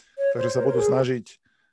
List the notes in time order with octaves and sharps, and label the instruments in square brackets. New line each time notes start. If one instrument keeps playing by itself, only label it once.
[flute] C#5
C5
A#4
A#4
G#4